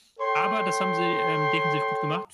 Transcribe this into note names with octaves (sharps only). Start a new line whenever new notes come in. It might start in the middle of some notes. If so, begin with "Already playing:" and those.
A4 C#5 G5 C6